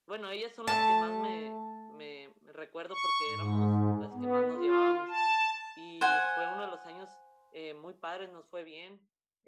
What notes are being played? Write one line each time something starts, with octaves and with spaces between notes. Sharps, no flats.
A3 A5
C#6
G#2
B3
F4
A5
C5 F#5 G#5